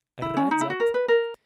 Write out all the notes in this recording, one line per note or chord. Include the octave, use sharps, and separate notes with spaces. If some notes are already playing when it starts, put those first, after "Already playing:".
E4
C#4
D#4
E4
F#4
A#4
B4
A#4